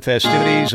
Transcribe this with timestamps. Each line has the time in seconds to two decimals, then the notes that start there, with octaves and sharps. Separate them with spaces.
0.24 A#2 G#3 F4 G#4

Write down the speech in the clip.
festivities.